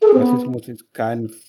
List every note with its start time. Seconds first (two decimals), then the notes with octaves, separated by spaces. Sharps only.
0.02 A4
0.08 G#4
0.14 C4
0.20 B3